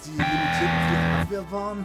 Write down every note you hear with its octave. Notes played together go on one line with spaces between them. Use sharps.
E2 G5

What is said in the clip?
die limitiert auf die Hardware waren.